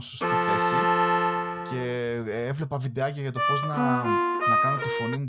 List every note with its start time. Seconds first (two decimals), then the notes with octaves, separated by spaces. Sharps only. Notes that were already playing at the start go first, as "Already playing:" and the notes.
0.21 F3 A4
3.36 D5
3.75 B3
4.05 F4
4.41 D#5
4.79 A#4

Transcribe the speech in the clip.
στη σωστή θέση και ε, έβλεπα βιντεάκια για το πώς να, να κάνω τη φωνή μου